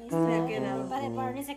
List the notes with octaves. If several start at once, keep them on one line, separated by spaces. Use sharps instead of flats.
E3
C3
A#2